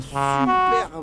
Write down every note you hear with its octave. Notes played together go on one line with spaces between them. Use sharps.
C#3
F#4